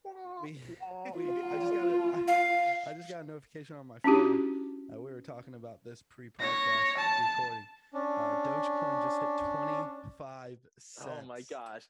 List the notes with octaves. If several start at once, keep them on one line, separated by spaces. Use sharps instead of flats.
F4
F5
C#4 D4 E4 F#4 G4
C#5 A#6
A5
C#4 D4